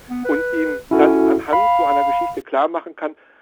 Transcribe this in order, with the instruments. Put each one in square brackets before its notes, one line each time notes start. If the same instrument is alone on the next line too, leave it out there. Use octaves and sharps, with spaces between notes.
[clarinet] B3
B4
[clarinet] C#4 [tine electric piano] E4 F#4 A4
[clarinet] F5 [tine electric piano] B5